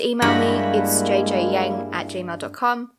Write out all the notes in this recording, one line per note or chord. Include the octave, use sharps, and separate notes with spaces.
G2 G3 G#3 A#3 E4 F#4 B5